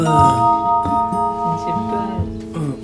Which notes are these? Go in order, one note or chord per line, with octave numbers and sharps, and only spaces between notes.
F5 A#5 D#6